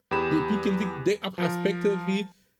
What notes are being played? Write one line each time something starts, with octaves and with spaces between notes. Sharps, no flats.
E2 G4 G#4 B5 E7
F3 A#4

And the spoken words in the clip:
Die Epigenetik deckt auch Aspekte wie